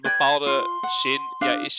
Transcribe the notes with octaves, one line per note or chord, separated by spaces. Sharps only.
B4 D5 G5 G#6
F4 C6
F#5
D4 F5